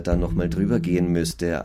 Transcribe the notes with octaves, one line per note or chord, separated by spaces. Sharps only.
E3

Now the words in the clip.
dann nochmal drüber gehen müsste.